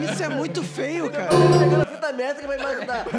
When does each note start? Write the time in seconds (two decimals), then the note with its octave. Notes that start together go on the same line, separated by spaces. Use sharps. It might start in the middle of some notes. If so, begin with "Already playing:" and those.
Already playing: D3
1.31 D2 D3 F3 D5
1.52 F5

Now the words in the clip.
Isso é muito feio, cara. ele pegando a fita métrica, vai imaginar.